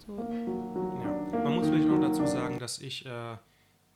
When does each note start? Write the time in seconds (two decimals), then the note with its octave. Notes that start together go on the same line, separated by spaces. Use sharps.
0.18 A#3
0.47 F#3
0.76 F#3
1.04 D4
1.33 A#3
1.62 D#3
1.90 F#3
2.19 D4